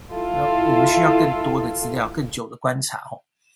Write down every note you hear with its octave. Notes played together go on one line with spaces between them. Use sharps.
E4 F4 A4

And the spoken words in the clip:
那我们需要更多的资料，更久的观察哦。